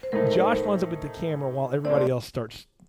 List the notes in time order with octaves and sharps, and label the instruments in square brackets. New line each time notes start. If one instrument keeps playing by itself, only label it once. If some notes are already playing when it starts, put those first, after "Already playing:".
[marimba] C5
[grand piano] A2 A3 D#4 [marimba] A#4
[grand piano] A#2 A3 C4 [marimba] D5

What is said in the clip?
Josh winds up with the camera while everybody else starts